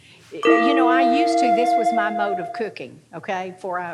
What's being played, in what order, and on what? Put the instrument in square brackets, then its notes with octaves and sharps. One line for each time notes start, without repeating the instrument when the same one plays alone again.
[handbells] E4 A#4 D6 [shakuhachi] F5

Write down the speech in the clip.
Uh, you know, I used to, this was my mode of cooking, okay, before I